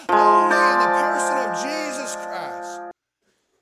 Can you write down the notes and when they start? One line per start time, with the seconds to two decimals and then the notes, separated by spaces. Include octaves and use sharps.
0.09 F3 G#3
0.50 C5 D5